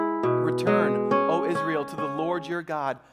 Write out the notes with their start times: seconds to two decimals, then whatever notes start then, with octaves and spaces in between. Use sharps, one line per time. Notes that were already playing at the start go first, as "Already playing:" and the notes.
Already playing: G#3 E4
0.23 B2
0.67 G#3
1.11 C#4
1.55 C#4
1.98 C#4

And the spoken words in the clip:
Return, O Israel, to the Lord your God.